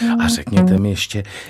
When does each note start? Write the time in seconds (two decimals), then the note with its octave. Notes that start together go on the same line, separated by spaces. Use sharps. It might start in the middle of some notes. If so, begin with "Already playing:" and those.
Already playing: A#3
0.57 F#3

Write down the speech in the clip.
A řekněte mi ještě,